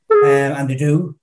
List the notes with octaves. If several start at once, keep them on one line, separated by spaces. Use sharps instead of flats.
A4
G#4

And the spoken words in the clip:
um, and they do.